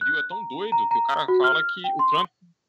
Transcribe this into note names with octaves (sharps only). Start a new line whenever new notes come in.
F#6
A#5
A#5
A#5
F#4
F6
G5
C6